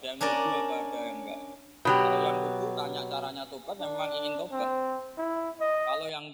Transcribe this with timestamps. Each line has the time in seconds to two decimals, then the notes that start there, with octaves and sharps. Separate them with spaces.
0.21 C#4 D4 A#4 D5
1.85 B2 F#3 G4
3.80 D4
4.51 C4
5.18 E4
5.60 D#5